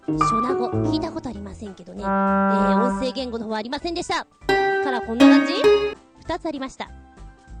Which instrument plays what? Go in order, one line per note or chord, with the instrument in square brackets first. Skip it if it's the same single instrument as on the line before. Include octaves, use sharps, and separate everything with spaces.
[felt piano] D#3
D6
F#4
A2
D#4
[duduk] G3
[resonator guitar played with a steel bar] G4
C#4 D#4 C#5
G#4